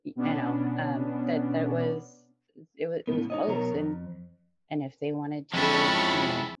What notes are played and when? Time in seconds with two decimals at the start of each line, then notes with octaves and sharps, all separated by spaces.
0.15 B2 B3 C#4 D4
3.07 A2 C#3 B3
3.30 D#4 C#5 D#5
3.47 B2 F#3 B3 A#4 C#5 A#5
3.72 F2
5.54 F2 F3 G#3 C#4 E4 A5 B5 C#6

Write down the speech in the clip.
you know um, that that was it was it was close and and if they wanted to, you know,